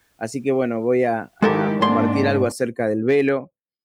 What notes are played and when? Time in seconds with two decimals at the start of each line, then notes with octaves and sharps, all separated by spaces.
1.42 D#3 G#3 E4 G4 A4 A#4
1.82 G#2 A#3 C4 D4 C6